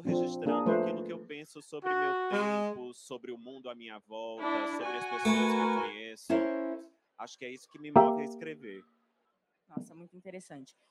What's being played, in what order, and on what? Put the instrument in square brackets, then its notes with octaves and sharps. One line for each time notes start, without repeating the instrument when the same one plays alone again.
[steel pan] F3 C4 D4
A#3 D4 G#4 A#4
F3 A3 B4 C5
[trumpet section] F#4
[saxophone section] G#3
[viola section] D4 E4
F#4 G#5
[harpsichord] A3 [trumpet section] A#4 B4
[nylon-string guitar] C#4 E4 A#4 C5 C#5
[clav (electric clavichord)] A#3 G4 E5